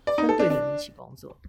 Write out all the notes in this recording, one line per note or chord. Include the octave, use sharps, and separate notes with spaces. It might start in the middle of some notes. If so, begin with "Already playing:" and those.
D5
D#4
A4
D4
D4